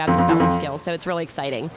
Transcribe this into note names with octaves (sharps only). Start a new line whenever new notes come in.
F2
F2
E3
F2